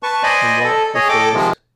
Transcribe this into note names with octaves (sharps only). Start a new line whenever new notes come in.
B4 A5 C#6
C5 D5 D#5 G#5 B5
A4
G#4 C#5 D#5
A4 G5 D6
C3 D#3 F3 G#3